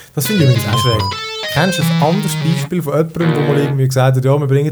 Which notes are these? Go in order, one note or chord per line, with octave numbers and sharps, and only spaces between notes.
B4
C#5
G#3
C6
B5
A4
D#5
C5
E3
D#3
C#3
D#2 A#2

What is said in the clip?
Das finde ich übrigens auch schräg. mal. Kennst du ein anderes Beispiel von jemandem, wo mal irgendwie gesagt hat, ja, wir bringen